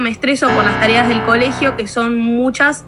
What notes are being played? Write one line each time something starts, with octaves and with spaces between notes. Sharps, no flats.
B1 F#2 A4 F#5 G#6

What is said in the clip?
me estreso por las tareas del colegio, que son muchas